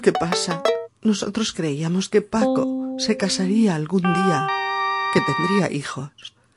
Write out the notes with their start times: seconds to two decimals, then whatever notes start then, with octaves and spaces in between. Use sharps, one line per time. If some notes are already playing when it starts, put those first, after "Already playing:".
0.15 F#5
0.32 G3 A4
0.51 C#4
0.65 A#4 E5
2.41 C4
4.05 G4
4.48 A#5 D6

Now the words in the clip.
que pasa. Nosotros creíamos que Paco se casaría algún día, que tendría hijos,